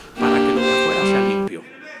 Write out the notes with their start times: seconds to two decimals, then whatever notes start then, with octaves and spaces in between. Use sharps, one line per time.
0.18 A#3 D4 G4
0.60 G4 C5
1.00 G3